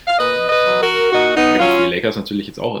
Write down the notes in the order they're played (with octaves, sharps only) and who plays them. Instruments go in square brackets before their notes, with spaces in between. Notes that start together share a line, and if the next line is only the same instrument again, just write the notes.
[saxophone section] F5
A#2 B4 D#5
B4 D#5
F#3
F#4 A#4
A#2 D#4 F#4
B3 D#4
F#3 C#4 F4